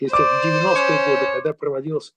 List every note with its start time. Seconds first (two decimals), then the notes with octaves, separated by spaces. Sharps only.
0.13 C5 D5 D6
0.76 C#4 C#5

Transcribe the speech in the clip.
Если в 90-е годы, когда проводилась